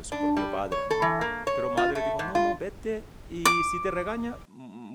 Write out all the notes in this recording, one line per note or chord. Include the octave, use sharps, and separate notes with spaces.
D4
G3
C#5
A4
E3
A#3
C#5
F4
A3
G#2
F4
D6